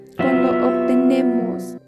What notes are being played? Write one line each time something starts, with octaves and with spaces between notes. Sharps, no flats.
F#3 B3 F4 E5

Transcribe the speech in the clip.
cuando obtenemos